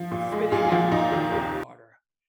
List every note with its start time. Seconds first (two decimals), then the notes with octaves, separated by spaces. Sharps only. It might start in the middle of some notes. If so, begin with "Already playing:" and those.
Already playing: F3
0.12 A#2
0.32 G#3
0.52 A#2 G#4
0.65 F4
0.72 F3 F#4
0.92 A#2 D#4
1.12 D#3
1.32 D#2